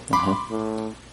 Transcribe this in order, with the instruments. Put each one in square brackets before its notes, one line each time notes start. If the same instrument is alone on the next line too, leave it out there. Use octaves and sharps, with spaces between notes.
[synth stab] B5 C6 D6
[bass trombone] A2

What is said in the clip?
Aha.